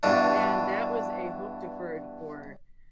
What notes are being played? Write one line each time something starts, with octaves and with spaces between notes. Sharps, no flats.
G2 B2 E3 D4